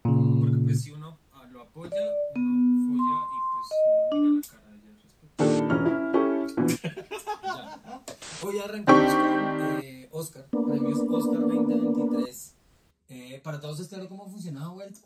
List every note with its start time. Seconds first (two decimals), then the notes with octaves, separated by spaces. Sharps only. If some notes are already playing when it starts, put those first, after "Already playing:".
0.05 A#2 C#3
1.92 D5
2.36 B3
2.99 C6
3.71 D#5
4.12 D4
5.39 A#2 D#3 D4 G4 A4
5.70 E1 C#4 F6
5.86 C#4 E4
6.14 C#4 E4 G4 A4 C#6
6.57 A#1 B2 E3
8.87 D#3 C4 D4 G4 C#6
10.53 A#3 B3 D4